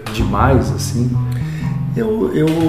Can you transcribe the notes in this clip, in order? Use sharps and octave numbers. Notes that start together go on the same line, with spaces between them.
G#1 G#2 C3 C4
C#2 F#2
G2 C#3
B2 B3
D#3
C3 D#3 F3 B3